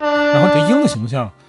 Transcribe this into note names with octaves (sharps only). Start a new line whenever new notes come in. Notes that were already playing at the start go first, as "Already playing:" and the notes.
D4